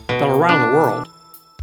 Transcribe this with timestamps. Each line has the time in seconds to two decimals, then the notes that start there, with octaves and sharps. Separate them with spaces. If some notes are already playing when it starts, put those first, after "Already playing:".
0.09 B2
0.49 D4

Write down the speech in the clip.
but around the world.